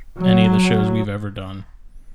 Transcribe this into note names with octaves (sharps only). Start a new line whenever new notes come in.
F#3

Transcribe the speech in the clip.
any of the shows we've ever done.